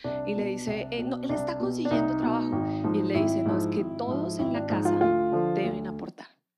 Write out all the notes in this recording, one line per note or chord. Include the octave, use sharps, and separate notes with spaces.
C2 D4
B2
C2
B2
C2 D4
B2
D4
C2 D#4
B2
G#1
G#2 F3
G#1 E4
G#2 F3
G#1
G#2 F3
G#1 E4
D4
G#2 F3 D#4
F4
D2 F4
D3 F3
D2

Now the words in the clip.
y le dice, eh, no, él está consiguiendo trabajo. Y él le dice, no, es que todos en la casa deben aportar,